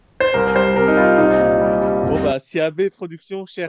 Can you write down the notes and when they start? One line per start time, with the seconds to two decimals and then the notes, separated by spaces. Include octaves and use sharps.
0.20 C5
0.34 C2 A#4
0.55 G3 C5
0.76 C3 A#4
0.88 D#4
0.97 G3 F4
1.18 C2 D#4
1.39 A#2
1.60 G3
1.81 G3
2.03 F1